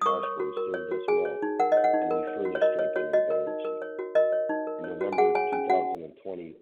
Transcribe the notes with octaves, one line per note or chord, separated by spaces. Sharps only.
D#6
A#4 C#6
C#5
F#4
A#4
C#5
F#4
G#4 G#5
C#5
D#4
A#4 F#5
D#5
C#5
F#5
D#4
A#4
C#5
F#4
C#5
A#4 D#5
C#5
F#4 C#5
F#4 D#5
A#4
D#4
A#4
C#5
F#4
A#4 D#5
C#5
D#4
A#4
C#5
F#4
G#5
G#4 F#5
C#5 G#5
C#4 G#5
F#4 F#5